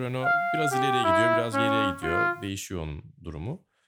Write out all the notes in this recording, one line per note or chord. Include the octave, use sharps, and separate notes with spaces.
F5
G4
E4
C#4
F4